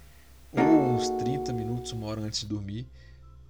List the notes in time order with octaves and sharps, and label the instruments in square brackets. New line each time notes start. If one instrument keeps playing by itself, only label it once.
[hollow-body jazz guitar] A#3 D#4 F#4 G#4 A4